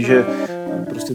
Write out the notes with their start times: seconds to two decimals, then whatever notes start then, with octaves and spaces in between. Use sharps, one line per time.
0.03 G#3
0.08 G3 D#4 F4
0.27 C#4 D#4
0.48 F3
0.66 C#4 D#4
0.86 D4 E4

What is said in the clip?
že prostě